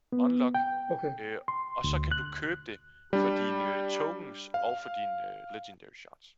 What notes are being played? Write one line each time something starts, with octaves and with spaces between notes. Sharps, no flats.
B3
G5
C6
D2
F#6
G3 D4
F5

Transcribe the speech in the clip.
unlock, Okay. øh, og så kan du købe det for dine øh, tokens og for dine øh, legendary shards.